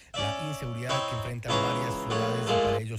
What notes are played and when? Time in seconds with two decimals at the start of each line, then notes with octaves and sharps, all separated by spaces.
0.14 C#4 D5 E5
0.89 C4 D#4 E4 C#5
1.48 C#2 E3 E4 C5 C#5 A#5
2.10 A#1 A2 C#5 F#5
2.46 A#2 F3 G#3 A3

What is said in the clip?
la inseguridad que enfrentan varias ciudades y para ello